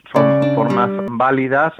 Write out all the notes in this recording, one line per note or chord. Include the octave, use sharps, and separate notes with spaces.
C#3 D5
D4
G3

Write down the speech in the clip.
son formas válidas,